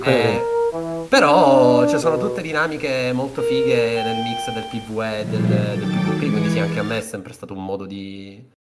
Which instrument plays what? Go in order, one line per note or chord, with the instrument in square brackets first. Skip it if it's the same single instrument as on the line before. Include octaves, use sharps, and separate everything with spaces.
[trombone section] A#4
E3
D4
B2
[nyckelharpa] A#4
G5
[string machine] A#2 C#3 F3 G3 E4 F4
D#3 F#3 A4 G5 D6 A6
E3 G#3 B4 D6 G#6 C#7
F6 A6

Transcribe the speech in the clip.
Eh, però ci sono tutte dinamiche molto fighe nel mix del PvE e del, del PvP, quindi sì, anche a me è sempre stato un modo di,